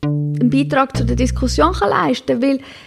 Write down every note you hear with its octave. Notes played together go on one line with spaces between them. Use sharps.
D3
B1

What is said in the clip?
einen Beitrag zu der Diskussion kann leisten weil